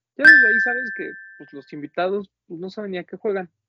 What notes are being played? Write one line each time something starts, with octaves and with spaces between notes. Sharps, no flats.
G6 A6